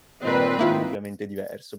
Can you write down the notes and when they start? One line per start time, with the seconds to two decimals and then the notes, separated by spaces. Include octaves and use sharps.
0.22 A#2 D#3 C4 B4
0.59 D#3 A#3 E4 F4